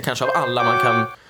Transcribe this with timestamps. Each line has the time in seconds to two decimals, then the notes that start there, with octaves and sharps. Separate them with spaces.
0.23 C5
0.59 F#4 C#5 G5 D6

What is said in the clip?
kanske av alla man kan